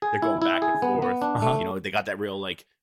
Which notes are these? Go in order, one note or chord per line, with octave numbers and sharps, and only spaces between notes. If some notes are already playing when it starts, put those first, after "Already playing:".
G#4
E4
E4
G#4
B3
B3
D4
A3